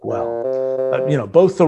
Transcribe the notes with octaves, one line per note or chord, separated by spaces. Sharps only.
A#2
C3
C3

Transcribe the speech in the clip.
well. Uh, you know, both the